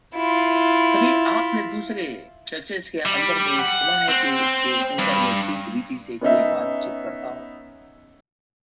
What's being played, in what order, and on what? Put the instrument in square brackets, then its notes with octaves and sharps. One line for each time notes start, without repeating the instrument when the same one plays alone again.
[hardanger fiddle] E4 F4
[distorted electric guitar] G3
F#5
C4
G2
[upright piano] B3 C#4 D#4 E5